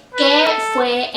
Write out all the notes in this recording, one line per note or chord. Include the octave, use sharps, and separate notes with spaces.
B4
A4